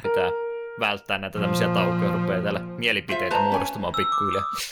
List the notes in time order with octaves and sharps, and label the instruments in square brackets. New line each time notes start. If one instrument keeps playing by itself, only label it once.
[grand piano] A#4
[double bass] A#2 F3
[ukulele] F4 C5 E5
B4 C5 A5 A#5
C#4 G#5
[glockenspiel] E6
D6
D#6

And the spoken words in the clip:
Pitää välttää näitä tämmöisiä taukoja, rupeaa täällä mielipiteitä muodostumaan pikkuhiljaa.